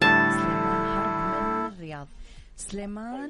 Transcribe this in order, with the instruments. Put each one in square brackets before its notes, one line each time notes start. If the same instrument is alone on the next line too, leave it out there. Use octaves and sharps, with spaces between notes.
[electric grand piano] A2 D3 G3 [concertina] E4 A4 [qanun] A5